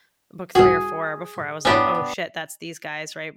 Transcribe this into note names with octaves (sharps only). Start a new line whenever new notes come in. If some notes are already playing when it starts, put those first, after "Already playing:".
C2 F#4 G#4
B3 C#4 D4 E4 G4